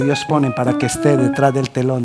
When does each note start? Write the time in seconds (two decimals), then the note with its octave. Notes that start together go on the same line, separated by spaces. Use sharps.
0.01 B4
0.13 G#5
0.29 D#3
0.43 D#5
0.68 D4
0.82 F#5
0.95 E4
1.18 C#4
1.33 G#5
1.47 C#6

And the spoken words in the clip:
Dios pone para que esté detrás del telón